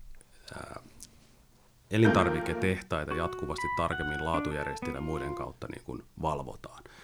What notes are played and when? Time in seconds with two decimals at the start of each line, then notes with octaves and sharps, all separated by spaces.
2.05 D#2 F3 A3 A#3 A#4 G6
3.11 F#4
3.58 B5
3.92 F#5
4.34 D4
4.51 A4
4.82 B3
4.95 F4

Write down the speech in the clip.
ää, elintarviketehtaita jatkuvasti tarkemmin laatujärjestelmien muiden kautta niin kuin valvotaan.